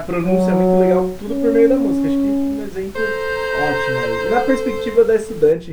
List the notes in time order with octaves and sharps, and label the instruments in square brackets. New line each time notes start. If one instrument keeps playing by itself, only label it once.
[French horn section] F#3
C#4
[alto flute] A4 [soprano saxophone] C5 [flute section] A#5 G6